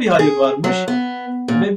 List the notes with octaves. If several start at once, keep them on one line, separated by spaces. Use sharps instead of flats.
G#4
F#3
B3
A#2